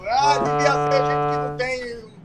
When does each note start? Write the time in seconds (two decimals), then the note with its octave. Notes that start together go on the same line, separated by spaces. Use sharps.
0.17 C#3
0.45 D3
0.72 D3